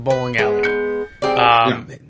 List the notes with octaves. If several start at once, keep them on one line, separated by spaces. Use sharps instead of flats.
B4
G#3 B3
G6 C#7
C4 G4 G#4 D5 G5